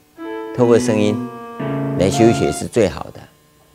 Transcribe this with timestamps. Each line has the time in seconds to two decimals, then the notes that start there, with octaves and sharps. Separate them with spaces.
0.18 E4 A4
0.58 B2 B4
0.97 A#3
1.60 C#3 A3
2.13 F5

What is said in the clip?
透过声音来修学是最好的。